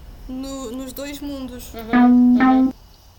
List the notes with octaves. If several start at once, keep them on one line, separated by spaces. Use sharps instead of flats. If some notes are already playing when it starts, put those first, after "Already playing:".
B3
C4